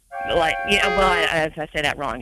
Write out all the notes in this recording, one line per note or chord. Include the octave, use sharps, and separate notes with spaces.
C#5 F5 G5
G#4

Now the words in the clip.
Like yeah, well, I, I, I say that wrong.